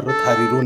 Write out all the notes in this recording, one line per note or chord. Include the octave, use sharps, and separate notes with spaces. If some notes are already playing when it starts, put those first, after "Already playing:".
A4